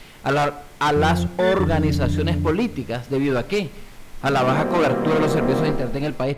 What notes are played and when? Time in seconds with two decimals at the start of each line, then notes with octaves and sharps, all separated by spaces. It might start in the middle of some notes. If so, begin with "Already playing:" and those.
0.96 F2 F3
1.40 A3 A6
1.59 F2 D3
4.23 B2 D#3 E3 G3 A#3 C4